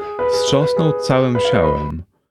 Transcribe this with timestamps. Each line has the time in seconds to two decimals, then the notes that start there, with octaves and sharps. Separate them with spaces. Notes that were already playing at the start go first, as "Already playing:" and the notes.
Already playing: G#4
0.19 B4
0.33 G#4
0.48 B4
0.62 B4
0.76 G#4
1.35 B4
1.45 F5
1.54 D#5
1.63 B5